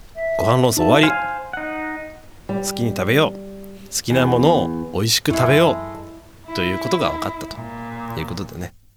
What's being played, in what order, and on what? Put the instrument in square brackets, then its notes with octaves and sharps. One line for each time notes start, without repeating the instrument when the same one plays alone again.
[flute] E5
[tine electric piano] D#4 F#4 E5 [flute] A5
[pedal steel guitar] C5 F5 G#5
D#4 F#5
[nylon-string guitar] G3
[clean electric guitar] E2
[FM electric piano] F#2 [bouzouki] G#3 A3 [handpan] E4
[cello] E4
A#2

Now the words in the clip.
ご飯論争終わり。好きに食べよう。好きなものを美味しく食べよう。ということが分かったということでね。